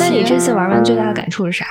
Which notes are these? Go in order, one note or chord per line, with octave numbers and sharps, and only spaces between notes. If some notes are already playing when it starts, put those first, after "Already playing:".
Already playing: C3 F3
F3
A#2